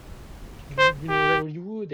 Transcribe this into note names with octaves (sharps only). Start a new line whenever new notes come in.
C5
G4